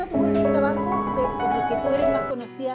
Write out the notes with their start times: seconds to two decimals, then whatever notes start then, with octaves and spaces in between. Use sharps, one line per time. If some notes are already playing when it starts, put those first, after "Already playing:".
0.13 G#2 G#3 C#4 E5
0.35 E5
0.45 C#5
0.77 B5
0.92 C#6
1.07 B5
1.24 G#5
1.40 F#5
1.51 G#5
1.54 F#5
1.71 E5
1.86 C#5
2.02 E5